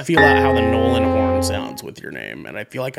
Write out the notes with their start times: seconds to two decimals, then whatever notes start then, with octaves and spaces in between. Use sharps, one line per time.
0.17 F2 C4 G#4 A6 A#6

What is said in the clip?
to feel out how the Nolan horn sounds with your name, and I feel like